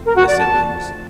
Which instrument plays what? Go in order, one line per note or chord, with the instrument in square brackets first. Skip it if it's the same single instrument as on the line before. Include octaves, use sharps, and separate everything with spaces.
[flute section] A#4
F#4
D5
A5